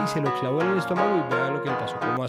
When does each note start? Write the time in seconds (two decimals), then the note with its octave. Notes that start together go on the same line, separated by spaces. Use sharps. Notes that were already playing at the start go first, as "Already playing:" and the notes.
Already playing: C#3 G#3 D#4
0.26 F#3 B3 F#4
0.60 A#2 F3 A#3 C#4
0.96 F2 F3 G#3 C#4 F4
1.31 F3 A#3 F4 A#4 C#5
1.66 F2 D#3 G#3 B3
2.01 F3 G#3 B3 D#4